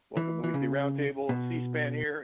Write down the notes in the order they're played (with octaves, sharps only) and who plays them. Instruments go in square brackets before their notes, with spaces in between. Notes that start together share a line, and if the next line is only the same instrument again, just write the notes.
[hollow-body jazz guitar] E3
E3
C#3
B2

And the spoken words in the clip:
Welcome to the Weekly Roundtable. C-SPAN here.